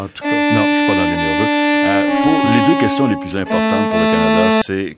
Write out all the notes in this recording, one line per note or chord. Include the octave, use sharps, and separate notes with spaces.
D4
D4
C#4
A3
A3